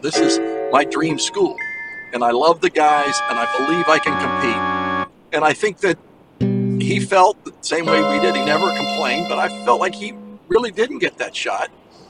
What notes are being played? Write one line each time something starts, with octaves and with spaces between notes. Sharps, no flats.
E4 G4 A4 C#5 F5 F#5
A#5
A6 C7
D5 G#5
F#2 C#4 D4 G#5
B2 G3
G#3 B4 C#5 F5 C6 E6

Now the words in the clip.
This is my dream school, and I love the guys, and I believe I can compete." And I think that he felt the same way we did. He never complained, but I felt like he really didn't get that shot.